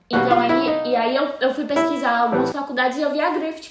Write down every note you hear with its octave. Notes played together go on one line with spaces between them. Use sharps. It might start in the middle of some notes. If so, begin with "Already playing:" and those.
B1 B2 G3 A#3 F#4
F4
E4
D#4
E4
A2 E3 G3 B3